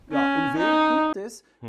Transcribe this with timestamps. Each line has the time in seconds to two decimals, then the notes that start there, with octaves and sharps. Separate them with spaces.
0.12 C#4
0.58 D#4